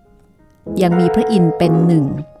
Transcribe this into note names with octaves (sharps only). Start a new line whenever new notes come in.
D#2 E3 G#3
A4 B4 F5 F#5 A#5
E3 A#3 C#4 F4 F#4 G#4
D4